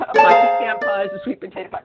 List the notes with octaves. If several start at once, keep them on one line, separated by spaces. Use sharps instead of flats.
A4 C#5 D5 A5
G#4 C5 F5 A#5
D5